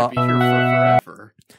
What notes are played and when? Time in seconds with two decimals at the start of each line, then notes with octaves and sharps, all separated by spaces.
0.17 B2 E5
0.28 E5
0.35 B2
0.41 F#5